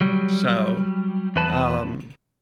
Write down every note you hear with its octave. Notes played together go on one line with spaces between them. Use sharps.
F#3 G3
E2 B4 A5